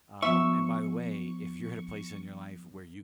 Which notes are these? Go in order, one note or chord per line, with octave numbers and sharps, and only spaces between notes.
F3 B3 D#4 E5 C#6